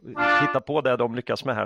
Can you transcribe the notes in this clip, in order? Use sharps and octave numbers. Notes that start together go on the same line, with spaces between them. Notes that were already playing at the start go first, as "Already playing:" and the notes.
D4 F4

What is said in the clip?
hitta på det de lyckas med här.